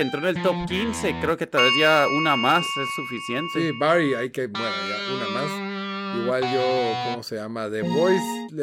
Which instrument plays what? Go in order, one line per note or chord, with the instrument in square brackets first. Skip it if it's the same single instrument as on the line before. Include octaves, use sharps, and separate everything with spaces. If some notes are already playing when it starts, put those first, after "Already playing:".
[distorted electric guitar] G5
F3
E2
[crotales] C#6 C#7 F7
[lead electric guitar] G3
B2 F#5
[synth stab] F3 [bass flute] A#3 [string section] G#4 A#5